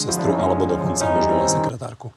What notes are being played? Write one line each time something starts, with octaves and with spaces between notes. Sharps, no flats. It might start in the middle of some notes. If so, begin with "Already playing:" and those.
Already playing: D3 G#3
F3 E4 F#4
D4 E4
F#2 C#4 D#4
G#3 C#4
D3
F3 C#4
F#2
C#4 D#4 E4
G3
C4
D#3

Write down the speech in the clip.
sestru alebo dokonca možno len sekretárku.